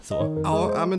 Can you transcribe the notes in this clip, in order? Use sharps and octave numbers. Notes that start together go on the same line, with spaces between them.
D#5
D#3 C#5
F2 A#4
G#3 G#4
C5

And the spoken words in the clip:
Så. ja, ja, men